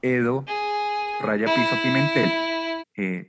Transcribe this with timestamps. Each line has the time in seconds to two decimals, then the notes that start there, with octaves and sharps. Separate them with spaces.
0.48 G#4
1.46 E4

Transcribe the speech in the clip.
edo raya piso Pimentel, eh,